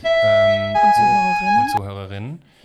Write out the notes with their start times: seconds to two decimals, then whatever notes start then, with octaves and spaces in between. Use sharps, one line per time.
0.05 E5
0.75 G#5